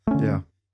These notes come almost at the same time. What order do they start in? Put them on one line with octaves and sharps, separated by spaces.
A3 C#4 D3